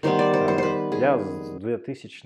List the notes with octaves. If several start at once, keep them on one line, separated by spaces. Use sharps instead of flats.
D#3 G3 B3 C5
D5
C5
C5
B4 C5
G#4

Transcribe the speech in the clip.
а, Я с 2000,